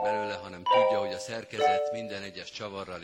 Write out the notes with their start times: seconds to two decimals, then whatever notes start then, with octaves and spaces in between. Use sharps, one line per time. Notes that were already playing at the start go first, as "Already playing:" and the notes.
Already playing: C5 D#5 F#5 A5
0.66 B5
0.71 C5 D#5 G5 A#5
1.58 A4 D5 F#5